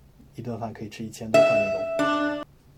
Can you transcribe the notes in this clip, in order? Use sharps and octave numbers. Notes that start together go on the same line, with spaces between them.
E5
D4